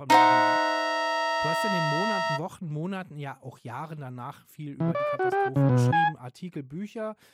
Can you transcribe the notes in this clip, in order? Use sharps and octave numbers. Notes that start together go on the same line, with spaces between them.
D#4 C5 E5 F#5 A#5
E3
D5
F#4
G4
C#3
B2
G#5